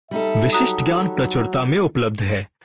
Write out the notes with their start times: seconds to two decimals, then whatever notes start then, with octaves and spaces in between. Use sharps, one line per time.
0.11 G3 D#4 A4 E5
0.53 F#3 F#4 A#5 D#6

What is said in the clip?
विशिष्ट ज्ञान प्रचुरता में उपलब्ध है,